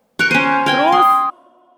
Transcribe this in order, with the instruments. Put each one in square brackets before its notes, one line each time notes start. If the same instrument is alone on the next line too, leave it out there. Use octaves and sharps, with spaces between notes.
[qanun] A#4 C#6 [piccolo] F#6
[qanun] C#4 C5 [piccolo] D#7
[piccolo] G6
[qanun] A#4 G5 G#5 [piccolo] G#6
[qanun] C6 [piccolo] D#6